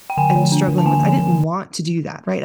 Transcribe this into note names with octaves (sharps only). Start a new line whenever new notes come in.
G5
D3 G#5
F3
D4
D3
A5
A#3 G#5
F3
G#5
D3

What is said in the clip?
and struggling with, I didn't want to do that, right?